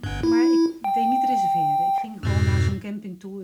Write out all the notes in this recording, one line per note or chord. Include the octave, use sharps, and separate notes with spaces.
G1 G2
E4
G5
F2 G#2 B2